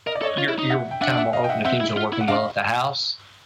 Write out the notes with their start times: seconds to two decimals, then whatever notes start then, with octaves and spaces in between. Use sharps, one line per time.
0.07 A#4 D#5
0.15 D5
0.22 A4 C#5 D#5
0.38 F4
0.48 E4
0.59 D#4
0.70 E5 F#5
0.91 G5
1.01 D4 E5 F#5
1.17 E5 F#5
1.33 D#5 F5
1.44 G5
1.49 E5 F#5
1.65 C4 E5 F#5
1.80 E4
1.97 F4
2.13 E4
2.21 F#5
2.28 D4 D#5 F5